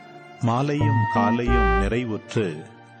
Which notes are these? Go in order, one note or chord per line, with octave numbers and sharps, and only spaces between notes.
A2 A#5
A#3
A1 G4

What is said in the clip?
மாலையும் காலையும் நிறைவுற்று